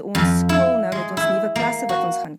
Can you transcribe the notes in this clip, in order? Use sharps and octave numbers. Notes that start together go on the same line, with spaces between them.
F2
E4
G#3
E4
A#3
F#4